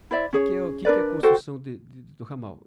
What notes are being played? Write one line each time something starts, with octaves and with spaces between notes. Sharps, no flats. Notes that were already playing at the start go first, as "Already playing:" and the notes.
E4 C5 D5 E5
C#4 G#4 C#5
D4 A#4 B4 D5
F#4 A4 C5 G5